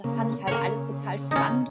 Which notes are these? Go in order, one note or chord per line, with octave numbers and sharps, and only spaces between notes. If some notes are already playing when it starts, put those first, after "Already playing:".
C#3 A#3
C#3 A#3 C#5
C#4 D#4